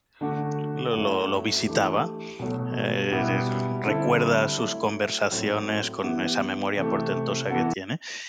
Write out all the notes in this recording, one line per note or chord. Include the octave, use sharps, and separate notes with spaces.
D3 A3 D4 F#4
F#2 F#3 A3 E4
E3 A3 D4 G4
B2 F#3 A3
B2 G3 B3 E4 G4
D3 G3 C4 E4 A4
F#3 A3 E4
A2 F#3 A3 C4
E3 B3 E4 G4
C3 E3 A3
E3 B3 F#4 A4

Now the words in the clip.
lo, visitaba, eh, recuerda sus conversaciones con esa memoria portentosa que tiene